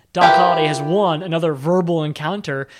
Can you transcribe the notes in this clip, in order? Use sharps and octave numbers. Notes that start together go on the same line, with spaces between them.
E4 F4 G4 A#4 B4